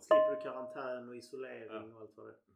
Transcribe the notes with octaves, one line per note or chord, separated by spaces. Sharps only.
D#5 C6